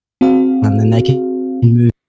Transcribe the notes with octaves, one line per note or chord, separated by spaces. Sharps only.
C4 F#4 G#4 F5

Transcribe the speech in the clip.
and then they can move.